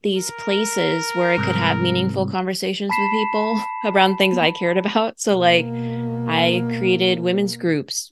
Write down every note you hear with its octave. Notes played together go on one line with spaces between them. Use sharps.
A#4
C2 G#2
A5 B5 B6 C7 E7
B2 A#3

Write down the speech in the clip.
these places where I could have meaningful conversations with people around things mm-hmm. I cared about. So, like, I created women's groups